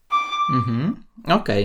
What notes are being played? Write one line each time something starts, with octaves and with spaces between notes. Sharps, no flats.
D6